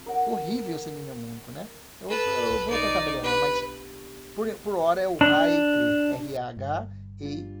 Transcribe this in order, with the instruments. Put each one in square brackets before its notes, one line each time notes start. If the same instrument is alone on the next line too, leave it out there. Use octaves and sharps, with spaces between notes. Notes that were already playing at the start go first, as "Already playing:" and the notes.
[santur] A#4 F#5
[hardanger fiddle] A4 B4
D#4 D5
B4
[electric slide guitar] D4